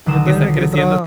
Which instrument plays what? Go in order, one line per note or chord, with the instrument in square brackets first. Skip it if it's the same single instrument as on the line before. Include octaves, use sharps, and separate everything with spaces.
[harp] B1 D3 D#3 D#6 E7